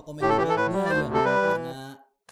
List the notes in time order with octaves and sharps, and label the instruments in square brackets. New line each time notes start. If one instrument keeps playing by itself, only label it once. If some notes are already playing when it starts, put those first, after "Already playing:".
[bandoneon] A2 G4
A4
E3 G4
A4
A2 B4
G3
D5
D2 C5
C3
A4
G3 B4
E3